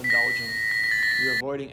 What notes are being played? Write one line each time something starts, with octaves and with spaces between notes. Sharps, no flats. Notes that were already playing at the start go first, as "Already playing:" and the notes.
B6
A#6
A#6
A#6
A6
A#6
B6